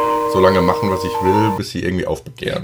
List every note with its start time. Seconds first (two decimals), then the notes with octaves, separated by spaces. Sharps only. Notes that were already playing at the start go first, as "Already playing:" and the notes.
Already playing: D#4 A#4 D5 A#5 C6
0.10 A#5
1.14 A5
1.25 A5
1.33 A#5